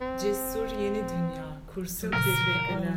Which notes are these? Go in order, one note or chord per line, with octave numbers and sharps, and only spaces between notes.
C4
A#2 C#3 A#4